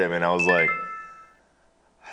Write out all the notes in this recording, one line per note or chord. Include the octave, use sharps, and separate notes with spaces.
E7
A6
C7
E6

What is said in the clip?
at me, and I was like. I